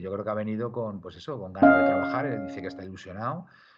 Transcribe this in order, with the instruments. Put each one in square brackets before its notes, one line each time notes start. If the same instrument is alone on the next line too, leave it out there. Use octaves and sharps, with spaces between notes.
[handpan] C#4 D#5 F5